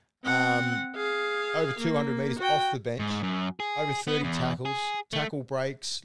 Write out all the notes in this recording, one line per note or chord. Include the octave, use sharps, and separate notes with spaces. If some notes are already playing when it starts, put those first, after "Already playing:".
C4 F#5
G#4 F5
A#3
F#4 G5
G#2
F#2
G#4
B3
E2
G#4
A3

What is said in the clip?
um, over 200 meters off the bench, over 30 tackles, tackle breaks.